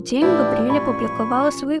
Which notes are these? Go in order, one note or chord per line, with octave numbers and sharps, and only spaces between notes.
A1 G3 D4 E4 D5 G5
G#5 B5 C#6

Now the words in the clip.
день Габриэля опубликовала свои